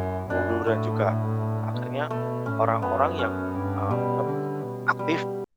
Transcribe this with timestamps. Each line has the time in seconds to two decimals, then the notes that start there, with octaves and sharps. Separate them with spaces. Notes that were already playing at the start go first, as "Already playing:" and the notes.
Already playing: F#2 E4 F#4
0.30 F#2 D4
0.66 A2 A3
1.74 B2
2.11 B2 A3
2.46 A2 C#4
2.82 F#2 B3
3.19 C#4
3.55 G2
3.91 B2 G3
4.27 D3
4.63 B2
4.99 G3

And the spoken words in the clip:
kemunduran juga. Gitu. Akhirnya orang-orang yang uh, lebih aktif